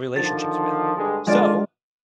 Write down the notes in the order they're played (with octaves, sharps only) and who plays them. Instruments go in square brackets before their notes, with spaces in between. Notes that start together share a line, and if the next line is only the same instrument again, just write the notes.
[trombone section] D3 D#3 F3 [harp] A6
[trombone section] G2 D3 G#3
[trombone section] D3 F4 [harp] G#3 D5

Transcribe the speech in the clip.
relationships with. So